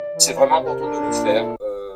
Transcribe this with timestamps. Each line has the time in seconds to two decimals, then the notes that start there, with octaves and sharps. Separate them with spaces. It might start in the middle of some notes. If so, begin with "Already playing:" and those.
Already playing: D5
0.14 E3
0.37 C4 C#5
0.51 C5
0.59 C3
0.66 A#4
0.81 D4 A#4
1.03 A#2 A#4
1.25 E4 A4